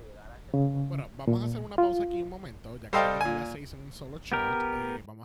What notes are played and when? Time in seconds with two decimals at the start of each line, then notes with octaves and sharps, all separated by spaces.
0.54 C#3
1.27 A#2
1.78 F4
2.93 G3 A4 C5 D#5 F5 G5
3.21 A#2 G#5
4.32 B3 G4 A#4